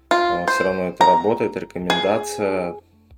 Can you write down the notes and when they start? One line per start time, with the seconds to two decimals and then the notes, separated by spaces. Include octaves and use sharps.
0.11 F4
0.48 C5
1.01 A#5
1.90 G#4